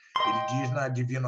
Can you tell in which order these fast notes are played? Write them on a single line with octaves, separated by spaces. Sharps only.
C6 D#5 G5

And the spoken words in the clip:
Ele diz na Divino